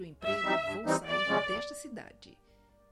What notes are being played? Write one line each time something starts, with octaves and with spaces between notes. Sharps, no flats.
G2 E5
E3 G3 C4 D#4
G2
E3 G3 C4 D#4
E2 D5
C3 F3 G#3 C#4
E2